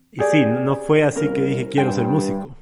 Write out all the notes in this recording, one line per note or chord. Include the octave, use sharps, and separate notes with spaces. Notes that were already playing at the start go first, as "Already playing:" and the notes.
G4 G#4 D5
C2 C#4 A#4
G2 C5 G5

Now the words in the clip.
y sí, no fue así que dije quiero ser músico.